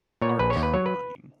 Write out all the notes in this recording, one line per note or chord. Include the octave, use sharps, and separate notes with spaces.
A#2 C#5
A#1 B4
C#5
D#2
B4
F#3 C#5
B4